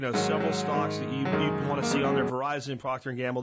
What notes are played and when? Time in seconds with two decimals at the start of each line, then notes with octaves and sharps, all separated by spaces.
0.14 G#2 D#3 F#3
0.28 G#3
0.40 F#3
0.74 G#2 D#3
1.25 F#3
1.32 F#2 D#3 G#3
1.82 A#3
1.90 F2 C#3 B3
2.04 F#3
2.10 G#3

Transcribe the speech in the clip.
know, several stocks that you, you'd want to see on there, Verizon, Procter and Gamble.